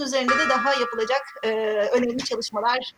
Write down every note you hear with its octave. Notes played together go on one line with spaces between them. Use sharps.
D6 E6 F6 G#6 A#6 D7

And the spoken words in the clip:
üzerinde de daha yapılacak e, önemli çalışmalar